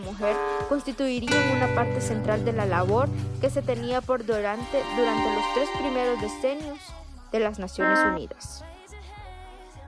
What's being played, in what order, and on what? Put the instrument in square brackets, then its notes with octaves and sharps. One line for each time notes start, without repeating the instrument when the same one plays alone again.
[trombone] D3 [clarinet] G#4
[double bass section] G2 B2 [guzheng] D4 B4
[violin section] D4 F4 G4 G5 A#5 C6
[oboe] C4 [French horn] D#4